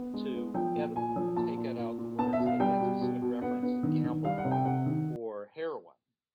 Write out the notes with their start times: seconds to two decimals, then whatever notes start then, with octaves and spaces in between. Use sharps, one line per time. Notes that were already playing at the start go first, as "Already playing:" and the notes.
Already playing: B3
0.14 G#3
0.33 B3
0.54 F3 G5
0.75 A#2
0.96 A#2 G#5
1.16 F3
1.36 A#2 A5
1.57 A#2
1.78 A#2
1.98 A#2
2.18 B3 A5
2.33 E5
2.39 B2
2.46 F5
2.60 G3 G5
2.81 B2
3.01 B2
3.22 B2
3.41 B3 F#5
3.63 B3
3.83 D#3
4.04 D#3
4.24 G3 F5
4.38 F#5
4.45 C3
4.51 G5
4.65 C3 F#5
4.86 D#3